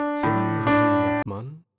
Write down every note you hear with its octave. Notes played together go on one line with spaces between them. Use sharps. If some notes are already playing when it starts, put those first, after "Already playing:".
Already playing: D4
A2
D4